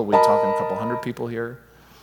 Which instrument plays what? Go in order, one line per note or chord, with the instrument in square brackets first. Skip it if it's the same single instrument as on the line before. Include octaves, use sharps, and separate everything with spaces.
[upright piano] A#4 D#5 A5 B5